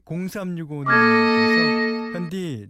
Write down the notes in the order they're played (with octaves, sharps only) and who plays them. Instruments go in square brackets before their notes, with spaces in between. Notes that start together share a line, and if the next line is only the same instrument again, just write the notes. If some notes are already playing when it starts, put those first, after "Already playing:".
[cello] A#3 A4 [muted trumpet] D#5 [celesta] D6 F6 G#6